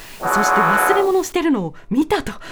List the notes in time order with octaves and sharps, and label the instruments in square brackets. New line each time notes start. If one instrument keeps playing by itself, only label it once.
[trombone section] A#1 E2 B2 D3 F#3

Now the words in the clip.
そして忘れ物してるのを見たと、